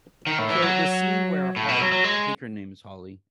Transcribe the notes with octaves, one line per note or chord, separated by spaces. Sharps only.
D#3
A2
E3
F#3
A2
B2
F#3
F#3
G#3